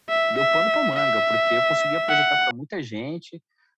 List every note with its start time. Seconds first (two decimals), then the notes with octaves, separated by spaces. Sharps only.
0.09 E5
0.38 E5
0.95 E5
2.09 F#5